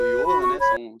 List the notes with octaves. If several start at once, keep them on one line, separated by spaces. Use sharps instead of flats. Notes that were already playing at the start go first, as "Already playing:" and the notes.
Already playing: B4
F#4 B5
C#6
C#5 B5